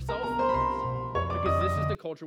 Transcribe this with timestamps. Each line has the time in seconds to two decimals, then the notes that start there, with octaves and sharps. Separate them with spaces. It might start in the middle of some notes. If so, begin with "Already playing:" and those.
Already playing: C2
0.09 A#4 A#5
0.23 B3 A#4 A#5
0.39 C5 C6
0.49 B5
0.54 C2 C5 C6
0.84 B2
1.15 F2 C#5 C#6
1.30 D5 D6
1.46 F2 D#5 D#6
1.60 D#5 D#6
1.76 D3